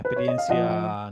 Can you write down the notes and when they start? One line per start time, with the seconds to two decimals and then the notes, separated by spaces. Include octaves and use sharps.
0.05 B4
0.16 C#5
0.28 D#5
0.38 F5
0.49 F3 D#5 F#5
0.68 F3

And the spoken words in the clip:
experiencia